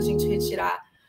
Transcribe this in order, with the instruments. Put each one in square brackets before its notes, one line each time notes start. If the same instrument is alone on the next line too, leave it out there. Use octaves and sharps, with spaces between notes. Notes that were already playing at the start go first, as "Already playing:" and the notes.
Already playing: [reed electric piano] D#2 D#3 A#3 F4 G#4